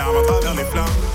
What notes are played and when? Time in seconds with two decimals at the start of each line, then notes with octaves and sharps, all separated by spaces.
0.06 A#4
0.46 F3
0.73 C#2